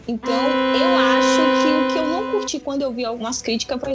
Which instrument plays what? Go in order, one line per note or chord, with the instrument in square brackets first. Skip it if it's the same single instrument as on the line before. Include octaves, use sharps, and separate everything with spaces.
[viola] C4 B4